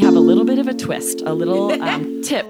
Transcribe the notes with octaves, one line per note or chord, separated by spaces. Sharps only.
A#3 C#4 F4 A4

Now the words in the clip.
have a little bit of a twist, a little um, tip,